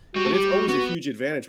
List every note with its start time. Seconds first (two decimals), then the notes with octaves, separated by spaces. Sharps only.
0.15 G3 F#4
0.25 A3
0.33 G3 G4
0.51 F#4
0.68 B3 F#4